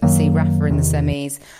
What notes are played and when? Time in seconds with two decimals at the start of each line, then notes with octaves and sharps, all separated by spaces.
0.02 F#2 D#3 F#3 A#3
0.70 E2 C3 D#3